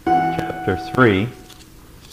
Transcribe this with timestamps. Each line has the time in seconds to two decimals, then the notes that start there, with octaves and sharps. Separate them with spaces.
0.07 E3 F#5